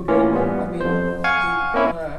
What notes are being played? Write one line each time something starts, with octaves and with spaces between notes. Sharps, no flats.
A2 E3 A#3 C#4 F4
G3 B3
F2 C5
F5 F#5 G#5 C#6 F6 G#6
A#3 C4 C#4 E4